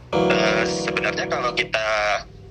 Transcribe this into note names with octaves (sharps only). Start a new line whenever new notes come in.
D2 E3 F#3 A#3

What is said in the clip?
eh, sebenarnya kalau kita